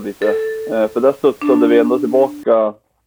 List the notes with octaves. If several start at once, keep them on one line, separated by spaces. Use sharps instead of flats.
A4
D4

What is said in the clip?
lite. Eh, för där studsade vi ändå tillbaka